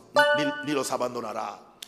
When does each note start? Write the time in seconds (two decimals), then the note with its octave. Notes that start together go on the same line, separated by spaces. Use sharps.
0.16 D5 A5 F#6